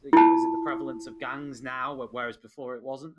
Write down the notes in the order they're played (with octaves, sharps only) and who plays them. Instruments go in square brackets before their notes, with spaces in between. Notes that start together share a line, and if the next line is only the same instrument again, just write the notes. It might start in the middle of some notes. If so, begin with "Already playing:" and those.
[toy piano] E4 F4 A5